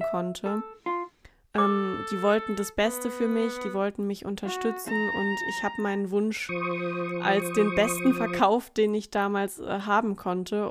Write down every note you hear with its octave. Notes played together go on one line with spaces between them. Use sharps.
E5
A4
F4
A4 D6
B3
F#4
A#5
F3 C5 C#6 D#6